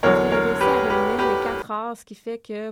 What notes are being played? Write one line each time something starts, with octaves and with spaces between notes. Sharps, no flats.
E2 D3 F#3 A#4 C#5
A#4 C#5
G4 B4
G4 B4
G4 B4